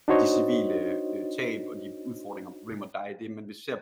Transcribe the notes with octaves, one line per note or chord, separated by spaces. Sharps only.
D4 D#4 F#4 C5 C#5 D#5